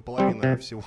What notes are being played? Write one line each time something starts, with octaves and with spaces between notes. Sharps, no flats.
G3 C4
C3